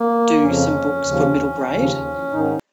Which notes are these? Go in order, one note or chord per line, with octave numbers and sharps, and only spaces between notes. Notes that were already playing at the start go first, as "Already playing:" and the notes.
Already playing: A#3
F2 C#3 F3 C#4
D#2 C#3 F3
D#2 C#3 F3
G#2 D#3 D#4
C#4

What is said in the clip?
do some books for middle grade. Mm.